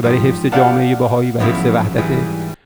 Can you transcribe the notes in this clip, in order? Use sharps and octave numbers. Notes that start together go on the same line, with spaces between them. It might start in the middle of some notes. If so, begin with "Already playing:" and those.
G#2 F3 G3
G4 C5 D5 F5 F#5 A5
A2 C#3 F3 F#3 B3 E4
G#2 E3 G3 E4 G#4